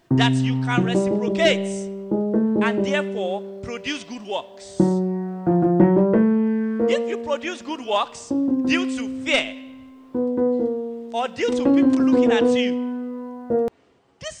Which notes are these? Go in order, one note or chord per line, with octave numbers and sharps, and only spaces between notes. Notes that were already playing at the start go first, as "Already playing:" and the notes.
C3
F#3
G3
G#3
G3
G3
G#3
A3
G#3
G3
F#3
F3
F3
F#3
G3
A3
A#3
C#4
C4
C4
B3
B3
A#3
B3
C#4
C4
C4
B3
A#3
B3
A#3